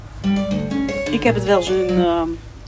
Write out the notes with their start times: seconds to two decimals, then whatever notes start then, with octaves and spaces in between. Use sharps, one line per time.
0.24 G3
0.36 D5
0.51 D2
0.71 C#4
0.88 C#5
1.06 D3
1.26 A#2
1.46 G#4
1.67 D5
1.89 F#3